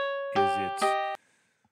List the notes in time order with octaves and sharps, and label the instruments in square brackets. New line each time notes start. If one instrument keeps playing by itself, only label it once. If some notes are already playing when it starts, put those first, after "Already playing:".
Already playing: [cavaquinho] C#5
G4
G4 D#5